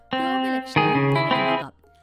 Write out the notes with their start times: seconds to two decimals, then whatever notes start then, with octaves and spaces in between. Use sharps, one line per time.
0.13 C4
0.76 D#3 G#4
0.95 C#3
1.16 E4
1.31 C4 E4 G#4